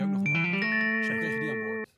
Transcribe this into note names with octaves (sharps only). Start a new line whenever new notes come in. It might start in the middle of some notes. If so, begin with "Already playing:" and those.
Already playing: G3
D3 D7
E3
F3
G3
A3 A#6
A6
A#6